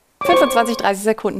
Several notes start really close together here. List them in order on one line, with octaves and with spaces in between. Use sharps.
D6 C#5 C#6 C5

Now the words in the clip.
25, 30 Sekunden.